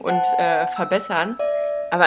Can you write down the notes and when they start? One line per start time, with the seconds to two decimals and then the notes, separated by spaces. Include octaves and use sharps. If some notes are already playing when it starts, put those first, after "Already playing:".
0.07 C5 F#5 A5
0.76 E6
1.39 D5 E5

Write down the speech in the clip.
und äh, verbessern. Aber